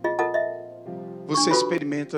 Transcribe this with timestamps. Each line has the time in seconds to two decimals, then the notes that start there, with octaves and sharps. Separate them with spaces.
0.04 F4 G#4 D#5
0.19 F4 A4 A#4 D#5 F#5 A5
0.34 D#5 E5
1.34 D4 C#6
1.51 F4 F#4 A4 B4 C#5 B5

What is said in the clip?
você experimenta